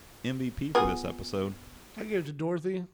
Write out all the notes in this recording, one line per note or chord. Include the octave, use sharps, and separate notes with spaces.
B3 F4 G#4